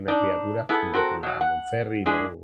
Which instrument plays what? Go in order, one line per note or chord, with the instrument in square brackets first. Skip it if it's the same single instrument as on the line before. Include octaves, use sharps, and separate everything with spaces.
[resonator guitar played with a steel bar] D4 D#4 D5
B3 E4 G#4 A4
C4 F#4 A4 A#4
B2 F#3
F#5
G#3 D4 E4 G#4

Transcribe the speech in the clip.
una criatura junto con la Monferri y luego